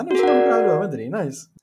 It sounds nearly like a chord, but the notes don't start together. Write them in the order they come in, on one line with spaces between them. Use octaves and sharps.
F#4 G#4 A#4 F#5 D5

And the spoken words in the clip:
أنا أشوفها فكرة حلوة ما أدري. nice.